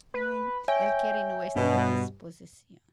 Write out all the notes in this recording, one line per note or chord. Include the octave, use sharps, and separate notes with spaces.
B4
C#5 E5 G5 G#5
G2 B2